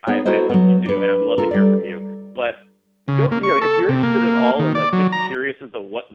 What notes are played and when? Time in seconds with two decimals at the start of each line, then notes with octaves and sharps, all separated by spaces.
0.07 B3 D#4 G#4 C#5
0.25 E4 F#4 A4 A#4 C5 D#5
0.49 F#3 B3
0.85 D4 B4
1.38 F4 A4 A#4
1.51 G3 D5
3.08 C#3
3.31 A#3
3.43 C#6
3.62 A4
3.89 C3
4.03 A#3
4.59 D#3
4.75 D5
4.93 F#3
5.12 A#5